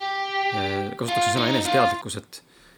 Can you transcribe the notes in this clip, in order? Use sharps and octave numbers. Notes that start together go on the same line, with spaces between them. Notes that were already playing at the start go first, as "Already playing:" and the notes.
Already playing: G4
F4
D#4
F4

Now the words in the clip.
eh, kasutaksin sõna eneseteadlikkus, et